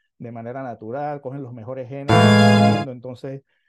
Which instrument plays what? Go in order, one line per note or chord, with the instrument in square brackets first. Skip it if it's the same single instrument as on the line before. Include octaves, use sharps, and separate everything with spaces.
[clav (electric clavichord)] A2 E3 [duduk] G#3 [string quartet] F5 G#5